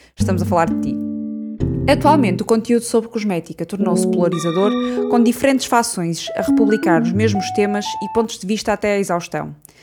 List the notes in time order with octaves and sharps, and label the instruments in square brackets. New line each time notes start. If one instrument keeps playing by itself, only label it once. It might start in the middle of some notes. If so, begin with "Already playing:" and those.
[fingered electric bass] G2 G#3 A#3
A3 D4
F1 E2 A2 C3
B2 G3
[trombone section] F#3 [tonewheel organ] A3
[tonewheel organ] D6 A#6
[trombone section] B3
[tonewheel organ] G#4
[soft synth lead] E5
C#4
F#6
E4
A#3
G#2
F#5
A5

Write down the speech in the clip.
estamos a falar de ti. Atualmente, o conteúdo sobre cosmética tornou-se polarizador, com diferentes fações a republicar os mesmos temas e pontos de vista até a exaustão.